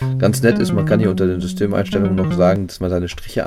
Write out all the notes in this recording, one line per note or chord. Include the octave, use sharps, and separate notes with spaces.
C3
G#3
F#3
F3
D#3
F3
F#3
G#3
F#3
F#3
D#3
F3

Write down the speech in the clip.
Ganz nett ist, man kann hier unter den Systemeinstellungen noch sagen, dass man seine Striche